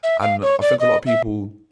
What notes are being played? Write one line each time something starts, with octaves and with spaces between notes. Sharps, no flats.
E5
F5
C#5
D5
D#5
E5